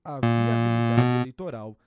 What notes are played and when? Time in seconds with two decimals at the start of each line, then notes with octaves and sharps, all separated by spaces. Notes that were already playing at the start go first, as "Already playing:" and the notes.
0.23 A#2
0.97 B2